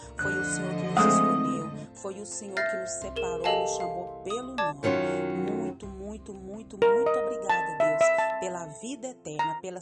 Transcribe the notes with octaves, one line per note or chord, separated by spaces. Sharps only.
D3 F3 D#5 F#6
G#3 A3 C4 C5 F5 F#5 D#6
E5 F6 G6 A6 A#6 C7
G#4 A#4 E7
G4 A4 D#5 F5 G#5 A5
F5
D#6
D5 A5 D6 G#6
F#2 D#3 F#3 C#4 F4
A#4
D#5
A5
E5
E5
A5
A#5